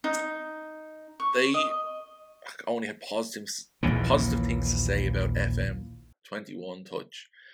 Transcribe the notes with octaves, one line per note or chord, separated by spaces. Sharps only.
D#4
C#6
D#5
A#1 D#2 A#2 E3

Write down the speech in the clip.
They only had positive positive things to say about FM twenty one touch.